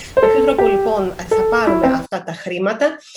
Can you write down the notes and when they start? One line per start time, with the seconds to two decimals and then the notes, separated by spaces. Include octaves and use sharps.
0.17 C5
0.23 A4
0.58 G4
1.31 A4
1.67 E4
1.83 C4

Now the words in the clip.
Με ποιο τρόπο λοιπόν θα πάρουμε αυτά τα χρήματα